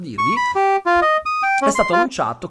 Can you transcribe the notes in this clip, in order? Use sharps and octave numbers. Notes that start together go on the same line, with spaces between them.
C#6
B5
G4
F4
D#5
D#6
G5
C#4
C6
F4